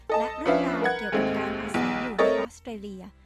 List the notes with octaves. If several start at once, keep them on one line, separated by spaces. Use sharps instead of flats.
A4 D#5 A5
F3 C#4 D4 B4 E5 F5
A#4 B4 F#5 G#6
D#2 G#2 A3 C4
B1 E2
A3 C4 A#4 C#5 D#5 A6